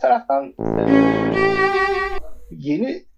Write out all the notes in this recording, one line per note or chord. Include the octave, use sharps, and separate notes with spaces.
A1
C#4
G4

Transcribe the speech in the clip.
taraftan e, yeni